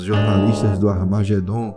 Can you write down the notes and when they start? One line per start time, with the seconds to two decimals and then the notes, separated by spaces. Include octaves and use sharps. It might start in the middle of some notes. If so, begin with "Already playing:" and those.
0.13 D2 G#2 G#3 D4